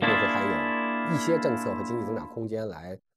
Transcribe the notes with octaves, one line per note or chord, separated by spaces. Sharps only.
A#3 D4 E4 F4 G#4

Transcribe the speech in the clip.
那时候它也有一些政策和经济增长空间来。